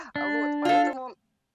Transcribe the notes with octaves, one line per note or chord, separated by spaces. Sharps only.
D4
F4 A4